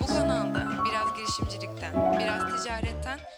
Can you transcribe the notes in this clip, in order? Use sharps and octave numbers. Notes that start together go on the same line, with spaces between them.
C#3 G#3 E4 G#6
F#6
E6
C#6
C#6
C#6
F#3 C#4 E4 E5
F#5
G#6
F#6
E6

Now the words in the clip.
Bu kanalda biraz girişimcilikten, biraz ticaretten,